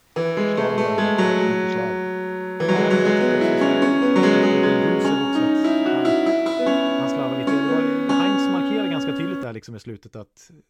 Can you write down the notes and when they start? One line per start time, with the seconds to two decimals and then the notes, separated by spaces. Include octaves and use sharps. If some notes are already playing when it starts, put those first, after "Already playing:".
0.16 E3
0.37 G#3
0.57 A3
0.78 A3
0.98 G#3
1.18 F#3
2.60 E3
2.68 F#3
2.76 G#3
2.90 F#3
3.05 G#3
3.20 B3
3.41 E4
3.61 C#4
3.82 C#4
4.02 B3
4.16 F#3
4.23 G#3
4.43 G#3
4.63 G#3
5.04 C#4
5.35 D#4
5.64 E4
5.86 F#4
6.05 E4
6.26 E4
6.46 E4
6.59 B3
6.66 C#4
7.47 C#4
7.68 B3
8.09 C#4